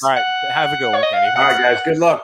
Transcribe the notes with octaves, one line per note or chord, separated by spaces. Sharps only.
F#5
C#5
D#5
F5
F#5
F#5